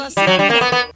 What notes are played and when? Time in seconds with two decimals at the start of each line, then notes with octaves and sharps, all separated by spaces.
0.17 G3
0.27 F#3
0.39 G3
0.50 A#3
0.61 B3
0.72 B3